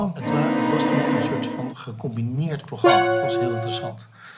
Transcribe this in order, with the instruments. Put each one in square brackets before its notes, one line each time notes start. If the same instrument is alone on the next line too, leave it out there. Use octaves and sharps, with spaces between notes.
[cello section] D3 A#3 C4 D#4 B4
[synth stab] F4 C#5 F#5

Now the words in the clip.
Nou, het, wa- het was toen een soort van gecombineerd programma. Dat was heel interessant.